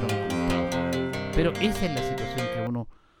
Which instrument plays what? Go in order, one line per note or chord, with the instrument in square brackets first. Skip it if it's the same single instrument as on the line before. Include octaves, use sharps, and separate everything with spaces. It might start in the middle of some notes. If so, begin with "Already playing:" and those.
Already playing: [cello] G#2 [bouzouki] G4
[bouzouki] F3
[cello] F2 [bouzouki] G4
[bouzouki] F3
[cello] F2 [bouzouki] C3
[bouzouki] C3
[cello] G2 [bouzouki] D#3
[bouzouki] C3
A#3
A#3
C3
A#3
F3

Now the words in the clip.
lo hemos comentado. Pero esa es la situación que uno,